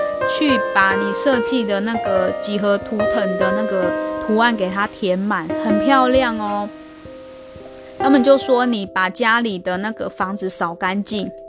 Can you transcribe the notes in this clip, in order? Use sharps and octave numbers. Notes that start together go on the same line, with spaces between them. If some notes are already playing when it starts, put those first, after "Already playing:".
Already playing: D5 D#5
C5
C5
A#4
A#4
F5
D#5
D5
D#5
C5
D#4
D#4
D#4
G4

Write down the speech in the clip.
去把你设计的那个几何图腾的那个图案给它填满，很漂亮哦。他们就说你把家里的那个房子扫干净。